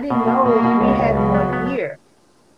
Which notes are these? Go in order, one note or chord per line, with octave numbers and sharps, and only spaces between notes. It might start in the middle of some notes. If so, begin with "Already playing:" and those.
B2 A#3
B2
B2 A#3
B2
C#2 G#3
C#2
B2 F#3
B3
B3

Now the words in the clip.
didn't know we had one here.